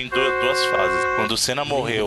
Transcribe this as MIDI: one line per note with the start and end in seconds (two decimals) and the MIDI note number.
0.12 1.25 66
0.12 1.25 72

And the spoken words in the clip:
em du- duas fases. Quando o Senna morreu.